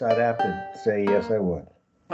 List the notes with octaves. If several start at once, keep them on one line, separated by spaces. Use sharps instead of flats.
D5
G4
A#3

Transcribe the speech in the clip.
I'd have to say yes, I would.